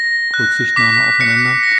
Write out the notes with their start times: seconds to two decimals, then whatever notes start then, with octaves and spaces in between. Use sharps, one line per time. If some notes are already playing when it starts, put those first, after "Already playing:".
Already playing: A#6
0.34 F#6
0.76 D6 B6
1.20 F#6 C#7
1.63 A#6